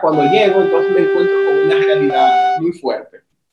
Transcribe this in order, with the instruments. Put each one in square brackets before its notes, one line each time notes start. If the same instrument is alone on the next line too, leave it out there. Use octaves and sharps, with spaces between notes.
[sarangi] F#5
G4
F#5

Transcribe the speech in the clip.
Cuando llego, entonces me encuentro con una realidad muy fuerte.